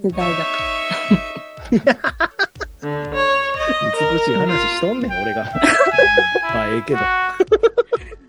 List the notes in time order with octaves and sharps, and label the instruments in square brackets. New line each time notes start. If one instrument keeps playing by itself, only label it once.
[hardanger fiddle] D#4 E5 [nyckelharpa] C#5
[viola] D3
C#5
D#5
A#4
F4
[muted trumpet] G5
E5
G#5
E4
F#4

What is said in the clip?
世代だか美しい話しとんねん、俺が。まあ、ええけど。